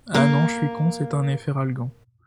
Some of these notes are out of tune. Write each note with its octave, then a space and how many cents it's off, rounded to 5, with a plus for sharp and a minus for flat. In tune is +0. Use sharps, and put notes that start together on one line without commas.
A#3 +0